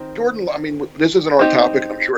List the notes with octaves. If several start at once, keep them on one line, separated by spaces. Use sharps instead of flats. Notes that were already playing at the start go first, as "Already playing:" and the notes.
Already playing: D#3 C4
C4 D#4 G4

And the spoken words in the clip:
Jordan. I mean, this isn't our topic, and I'm sure